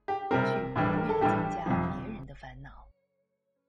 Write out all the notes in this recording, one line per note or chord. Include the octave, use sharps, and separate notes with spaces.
G4
C3 G3 C4 A#4
A2 E3 G3 D4
A#4
A4
A2 E3 G3 D4 G4
F2 C3 F3